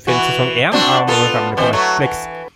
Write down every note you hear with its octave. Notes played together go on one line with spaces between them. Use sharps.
E3 F#4
C4 D4 F#4
B3 F4 A4
B2 E3 C4
F#3 A3
E3